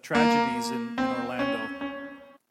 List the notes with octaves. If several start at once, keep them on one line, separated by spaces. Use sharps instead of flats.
A#3
C4
C#4
C#4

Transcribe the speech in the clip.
tragedies in, in Orlando.